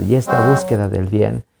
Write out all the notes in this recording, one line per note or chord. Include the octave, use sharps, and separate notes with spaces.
F#3 G#3 C4 F#4 C5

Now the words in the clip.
Y esta búsqueda del bien